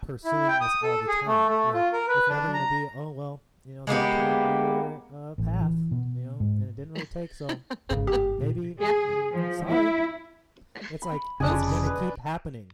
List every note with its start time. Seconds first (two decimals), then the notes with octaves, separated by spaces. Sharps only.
0.25 E4
0.48 G5
0.61 D#6
0.83 A4
1.08 G#4
1.27 A3
1.49 A3
1.74 F4
1.93 A#4
2.08 B4
2.29 D4
2.54 A#5
3.87 G#3 A#3 B3 G4
5.38 A1
5.61 E3
5.91 B2
6.40 G#2
7.90 G1 G#2 C#3
8.07 G4
8.38 A#2 D4
8.81 G#4
9.33 F3
9.68 E4
11.02 B5
11.40 F1 C#3 D4 D#5 G#5
11.86 B4